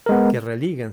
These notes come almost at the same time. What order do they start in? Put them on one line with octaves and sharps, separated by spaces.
A#4 G#3 B3